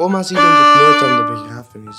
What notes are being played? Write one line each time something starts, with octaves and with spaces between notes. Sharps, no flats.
D4 D5